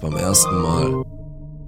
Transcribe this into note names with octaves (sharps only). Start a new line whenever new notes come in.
F3 D6
D#3 C6
D#6
D6
D#3
A#5
C3 C6